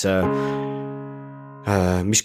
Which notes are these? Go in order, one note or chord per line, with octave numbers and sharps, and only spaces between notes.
C#3 G#3